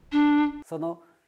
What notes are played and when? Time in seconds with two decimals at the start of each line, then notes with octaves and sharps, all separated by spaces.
0.12 D4